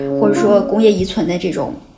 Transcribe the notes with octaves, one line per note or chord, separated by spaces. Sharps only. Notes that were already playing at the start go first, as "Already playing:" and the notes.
Already playing: C#3
C#4
D#4
F4
A#3
C#4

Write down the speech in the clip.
或者说工业遗存的这种